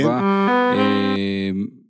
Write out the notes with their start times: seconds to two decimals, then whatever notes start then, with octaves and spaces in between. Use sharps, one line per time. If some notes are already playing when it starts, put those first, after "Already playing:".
0.18 G3
0.47 B3
0.77 C4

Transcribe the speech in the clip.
תגובה. אה,